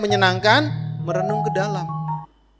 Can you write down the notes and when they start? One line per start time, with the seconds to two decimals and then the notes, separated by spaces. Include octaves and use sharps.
0.10 A#2 F#5
0.40 A#2
0.70 D#3
0.99 D#3
1.10 E5
1.20 F#5
1.29 D#3 G#5
1.59 D#3
1.89 D#3 C#6
2.08 A#5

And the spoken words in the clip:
menyenangkan, merenung ke dalam.